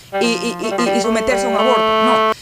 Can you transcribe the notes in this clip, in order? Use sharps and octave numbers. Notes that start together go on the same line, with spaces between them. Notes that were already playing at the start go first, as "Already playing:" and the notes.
G3
F3
A3
G3
F3
G3
A3
G3
A3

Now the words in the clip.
y, y- y- y someterse a un aborto. No,